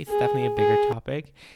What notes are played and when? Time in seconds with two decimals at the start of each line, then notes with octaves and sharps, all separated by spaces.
0.08 G#4
0.58 G#4